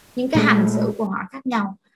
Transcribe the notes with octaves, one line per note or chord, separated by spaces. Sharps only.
A#2 G#3 A3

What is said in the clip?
nhưng cái hành xử của họ khác nhau.